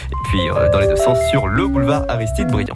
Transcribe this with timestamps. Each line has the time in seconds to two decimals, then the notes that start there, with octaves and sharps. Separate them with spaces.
0.14 C6
0.39 C5
0.56 D5
0.79 G4
1.00 E5
1.21 C7
1.56 C#4
1.76 C#5
2.14 E5
2.40 B3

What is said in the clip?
Et puis euh, dans les deux sens sur le boulevard Aristide Briand.